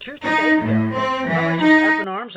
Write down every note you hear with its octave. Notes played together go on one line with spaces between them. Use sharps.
D#4
A2
C4
E3
D#4